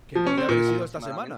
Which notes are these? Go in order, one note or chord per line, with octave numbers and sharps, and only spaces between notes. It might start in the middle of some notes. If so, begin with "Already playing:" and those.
F3
C#4
C4
A#2